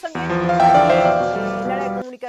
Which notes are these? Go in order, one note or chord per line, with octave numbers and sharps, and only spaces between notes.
E2
F3
F3 F5
E2 E5 G5
G5
D3 D5 F5
F3 C5 E5
B2 D5 F5
B2
G3
G3
B2
G3